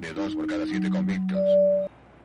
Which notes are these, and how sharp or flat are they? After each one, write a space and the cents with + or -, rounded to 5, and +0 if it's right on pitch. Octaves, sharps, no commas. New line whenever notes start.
D#4 -5
F#3 +20
D5 -15